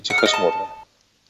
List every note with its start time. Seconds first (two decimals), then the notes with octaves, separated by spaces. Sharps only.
0.10 F#5
0.18 F6
0.26 D#5
0.33 A5